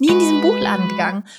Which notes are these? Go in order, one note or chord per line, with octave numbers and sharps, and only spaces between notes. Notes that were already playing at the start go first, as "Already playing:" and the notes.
G#3 F#4 B4